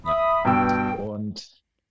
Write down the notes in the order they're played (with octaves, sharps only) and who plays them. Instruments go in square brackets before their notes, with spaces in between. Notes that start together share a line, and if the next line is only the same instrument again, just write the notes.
[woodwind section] E5 B5 D#6
[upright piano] G2 B2 E6 [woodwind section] G5